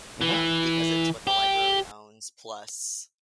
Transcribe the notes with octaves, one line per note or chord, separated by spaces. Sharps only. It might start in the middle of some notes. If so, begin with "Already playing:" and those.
E3
G4